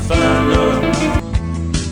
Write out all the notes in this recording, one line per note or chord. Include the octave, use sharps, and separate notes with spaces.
C4 E4 F4 A4 D5
B3 D4 E4 F4
D#4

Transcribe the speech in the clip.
find none.